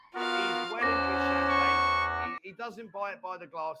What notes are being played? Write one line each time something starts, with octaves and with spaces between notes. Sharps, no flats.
B3 F4 F#4 A#4 F5
E2 C#4 C5 F#5 D6 A#6
C#6